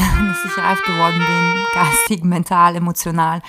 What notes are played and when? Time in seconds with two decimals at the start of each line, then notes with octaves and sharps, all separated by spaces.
0.13 F4
0.48 G4
0.83 A4
1.19 A#4
1.54 A#4
1.89 A#4